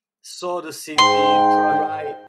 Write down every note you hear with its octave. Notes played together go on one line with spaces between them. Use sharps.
G#2 G5 C6